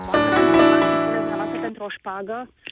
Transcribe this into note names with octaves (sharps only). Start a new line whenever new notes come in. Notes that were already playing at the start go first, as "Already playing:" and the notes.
Already playing: F#2
A2 D4
F#4
E4
E3
E4
D4
E3 E4